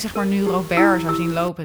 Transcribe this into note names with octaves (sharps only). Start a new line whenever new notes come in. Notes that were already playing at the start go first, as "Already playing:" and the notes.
A#4
G4
E4 E6
G4 E6